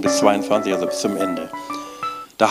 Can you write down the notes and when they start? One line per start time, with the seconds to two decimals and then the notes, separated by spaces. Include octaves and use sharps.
0.06 C#4 D5
0.22 C#4
0.39 B4
0.55 F#4 E5
0.71 F#4 D5
0.88 C#5 D5
1.04 D4 E5
1.20 D4 E5
1.37 C#5
1.53 D4 B5
1.70 D4 D6
1.87 B4
2.03 B4 E6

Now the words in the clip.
bis 22, also bis zum Ende. Da